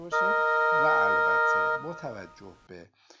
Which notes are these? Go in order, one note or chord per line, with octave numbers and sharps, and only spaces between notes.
A#4 D#5